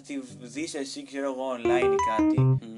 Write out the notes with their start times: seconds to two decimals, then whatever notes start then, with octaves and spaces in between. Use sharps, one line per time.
1.65 F4
1.82 G4
1.99 B5
2.19 D#4
2.38 C3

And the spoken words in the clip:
τη δεις εσύ, ξέρω εγώ, online ή κάτι, Μμμ.